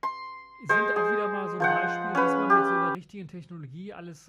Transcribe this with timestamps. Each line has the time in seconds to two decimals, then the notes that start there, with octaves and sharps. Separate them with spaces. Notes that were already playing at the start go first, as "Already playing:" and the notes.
0.03 C6
0.69 G#3 C5
0.96 G#4
1.60 F3 C5 F#5
2.15 C#4 B4
2.50 G4